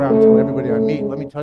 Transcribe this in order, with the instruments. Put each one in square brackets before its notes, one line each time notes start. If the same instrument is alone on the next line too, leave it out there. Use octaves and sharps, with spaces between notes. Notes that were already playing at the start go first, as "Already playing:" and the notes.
Already playing: [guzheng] F2 C#3 F#3 A#3 D#4
[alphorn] A3
A3
G#3